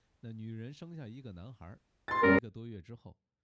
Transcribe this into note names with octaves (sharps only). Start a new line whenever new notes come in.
C6 A6
F#2 G3 A#4